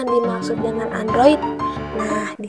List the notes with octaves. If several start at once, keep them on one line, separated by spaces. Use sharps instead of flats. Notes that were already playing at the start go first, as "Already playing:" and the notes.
A#3 C6
F#3
D3
D#2
A#3
F#3
D2 C6
G3 A5
D3 A#5
D2 C6
D2
G3
D6
D#4 C6